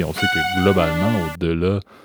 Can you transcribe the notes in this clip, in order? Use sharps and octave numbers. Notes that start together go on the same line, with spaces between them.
F#5
D4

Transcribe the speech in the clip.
Et on sait que globalement, au-delà